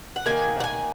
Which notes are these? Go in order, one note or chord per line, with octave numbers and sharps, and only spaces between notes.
F#5
D#3 A#3 G#5
F#5
G#5